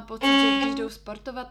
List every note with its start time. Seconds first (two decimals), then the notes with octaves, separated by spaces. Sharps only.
0.21 C#4